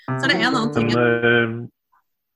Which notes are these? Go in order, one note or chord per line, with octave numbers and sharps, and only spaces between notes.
C3
E3
F#3
E3
D3
D3
D3
E3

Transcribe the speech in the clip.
Så det er en annen ting. Men,